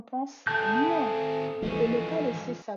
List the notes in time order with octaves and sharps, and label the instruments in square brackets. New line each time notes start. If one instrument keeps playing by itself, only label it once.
[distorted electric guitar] C4 G#4 [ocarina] A4 [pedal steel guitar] A5 G6
[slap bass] E3 G#3 [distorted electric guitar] F3 C#4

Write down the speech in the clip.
pense non et de ne pas laisser sa